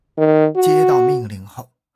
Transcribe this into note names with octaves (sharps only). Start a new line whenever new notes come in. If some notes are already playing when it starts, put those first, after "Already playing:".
D#3
F#4